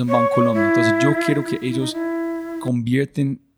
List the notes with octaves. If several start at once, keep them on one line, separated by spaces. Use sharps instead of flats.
C#5
C#5
E4
E4
E4
D#4
E4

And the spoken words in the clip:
en Bancolombia, entonces yo quiero que ellos convierten